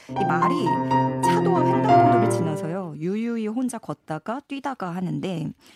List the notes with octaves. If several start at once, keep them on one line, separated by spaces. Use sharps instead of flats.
C3
G5
F3
F3 C6
C3
A#5
C3
C3 A#5
C3
F3 A#5
F3
C3
C3
A#2 F5
A#2
G3
G3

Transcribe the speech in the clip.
이 말이 차도와 횡단보도를 지나서요. 유유히 혼자 걷다가 뛰다가 하는데